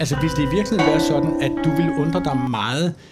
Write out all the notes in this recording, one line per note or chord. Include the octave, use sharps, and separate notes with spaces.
A#1 C4 B4
D4 E4 C#5 F#5 B5
C#4